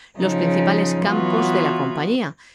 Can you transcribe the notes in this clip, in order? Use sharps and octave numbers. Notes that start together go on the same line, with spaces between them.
C#3 F3 D#4
E3 F#3 B3 F4 F#4